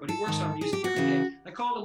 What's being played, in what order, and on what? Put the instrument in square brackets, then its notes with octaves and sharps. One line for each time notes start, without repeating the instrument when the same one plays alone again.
[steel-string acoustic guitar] A4
G#2 D#3
G#4
G4
F#4
C#3 E3